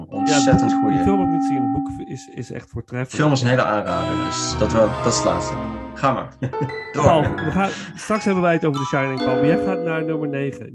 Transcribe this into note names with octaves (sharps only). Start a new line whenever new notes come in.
C#4 G5
B2 D#4 E4 E5 G5
D#2 F#3
C2 F3 G#3 D#4 E5 F5 A5
A2 C4
A4
B6
C#2
G2
G#6
G#5 C#7
B5 D6 E6
B3 D4 G#4 B4 F5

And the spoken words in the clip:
ja, Ontzettend boek- goede. Die film heb ik niet gezien. Het boek is, is echt De voortreffelijk. film is een hele aanrader, dus dat, wel, dat is het laatste. Ga maar. Door. Paul, we gaan, straks hebben wij het over The Shining, Paul. Maar jij gaat naar nummer 9.